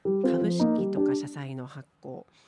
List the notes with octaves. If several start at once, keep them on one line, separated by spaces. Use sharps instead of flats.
G3
C4 F4 A4
F3
A#3 D#4
G3
D4 G4